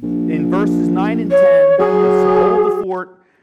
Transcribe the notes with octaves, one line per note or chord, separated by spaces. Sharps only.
A#1
C#5
F#3 G#4